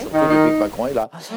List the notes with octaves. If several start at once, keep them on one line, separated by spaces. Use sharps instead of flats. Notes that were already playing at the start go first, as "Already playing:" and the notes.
D#3 D#4
D#4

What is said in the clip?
surtout depuis que Macron est là.